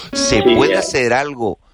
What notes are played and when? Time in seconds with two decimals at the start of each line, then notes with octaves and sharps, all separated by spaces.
0.13 C#4
0.24 C#4
0.35 G4
0.47 E4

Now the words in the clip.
¿Se puede hacer algo?